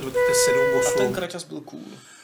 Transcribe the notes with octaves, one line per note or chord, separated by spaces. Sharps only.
B4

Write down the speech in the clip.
2007 A ten 2008 kraťas byl cool.